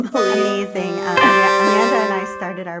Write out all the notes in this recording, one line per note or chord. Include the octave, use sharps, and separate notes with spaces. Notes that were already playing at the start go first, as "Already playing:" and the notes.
B3 D#5
G3
C5 D5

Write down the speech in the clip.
it's believe. Amazing. Uh, Amanda and I started our